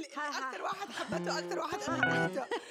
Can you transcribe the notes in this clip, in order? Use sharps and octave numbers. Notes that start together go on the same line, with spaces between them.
F3
G#4
B2 C4
E3 F#5
F#3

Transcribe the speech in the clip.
أكثر واحد حبته أكثر واحد أنا كرهته.